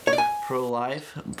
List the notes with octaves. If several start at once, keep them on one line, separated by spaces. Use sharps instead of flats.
C#5
D5
G#5